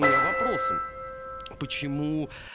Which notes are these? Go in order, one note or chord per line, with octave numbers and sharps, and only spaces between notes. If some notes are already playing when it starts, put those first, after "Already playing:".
C5 E6 B6